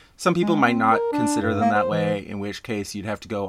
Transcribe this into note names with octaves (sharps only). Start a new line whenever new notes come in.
G#3
C4
A#4
D4
G2
A#3
C5
E3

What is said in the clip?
some people might not consider them that way, in which case you'd have to go